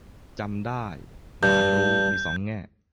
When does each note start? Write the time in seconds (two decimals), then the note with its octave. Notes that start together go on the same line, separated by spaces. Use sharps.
1.43 G2 G6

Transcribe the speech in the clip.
จำได้หมายรู้มีสองแง่